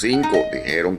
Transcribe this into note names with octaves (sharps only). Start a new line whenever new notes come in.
F#5
D#4
D#5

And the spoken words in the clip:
cinco dijeron